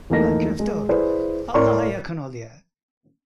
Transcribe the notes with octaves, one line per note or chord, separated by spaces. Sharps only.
E2 A3 A#3 D#4 A#6
G#3
E4 G#4 B4 C5 D5
A2 A#4 C#5 D5 C6 C#6